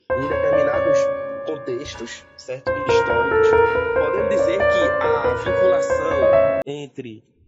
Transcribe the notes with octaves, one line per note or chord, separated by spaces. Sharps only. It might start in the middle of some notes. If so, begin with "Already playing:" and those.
C5
C#5
D5
C#5
C5
A#4
A#4
A4
A#4
B4
C5
C#5
D5
D5
C5
A#4
B4
C#5
C5
C#5
D#5
E5